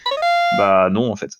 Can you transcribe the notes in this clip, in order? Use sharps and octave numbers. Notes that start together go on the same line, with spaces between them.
B5
C#5
D#5
F5